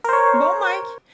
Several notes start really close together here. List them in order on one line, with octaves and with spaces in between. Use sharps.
A#4 C5 C#5